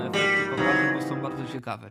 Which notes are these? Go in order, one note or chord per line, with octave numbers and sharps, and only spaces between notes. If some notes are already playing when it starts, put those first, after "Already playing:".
Already playing: G#2 F3 A#3 D#4 F#4
G3
C#3 E3 F#3 G3 C4 D#4